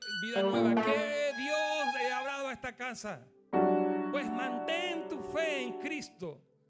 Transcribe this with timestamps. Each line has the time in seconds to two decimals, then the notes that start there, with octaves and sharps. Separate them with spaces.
0.02 F#6
0.36 G3
0.53 A#2
0.77 A3
1.29 G#5
3.53 F#3 G3 D4 E4 F#4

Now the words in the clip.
Vida Nueva. ¿Qué Dios ha hablado a esta casa? Pues mantén tu fe en Cristo,